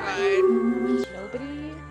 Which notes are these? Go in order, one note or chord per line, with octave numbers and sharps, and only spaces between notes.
G4
F#4
A#3
B3
G4